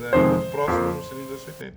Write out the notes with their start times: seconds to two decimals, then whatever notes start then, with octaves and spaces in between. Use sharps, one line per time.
0.13 F2 C3 D#3 G#3 C4 C5
0.68 F2 F3 A#3